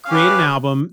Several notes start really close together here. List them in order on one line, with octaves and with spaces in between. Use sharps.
F5 C#4 G4 B4